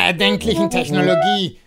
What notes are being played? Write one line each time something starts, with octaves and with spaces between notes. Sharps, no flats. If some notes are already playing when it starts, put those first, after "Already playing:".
B4
D#2
E4
B3
D3
E5
F#5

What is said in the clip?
erdenklichen Technologie,